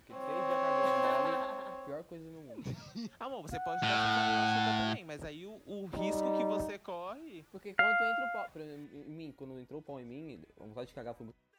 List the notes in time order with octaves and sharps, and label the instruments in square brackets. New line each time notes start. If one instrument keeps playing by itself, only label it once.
[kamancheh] C4 C#5
[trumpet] F#5
[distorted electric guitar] A2
[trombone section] G3 D#4
[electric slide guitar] F5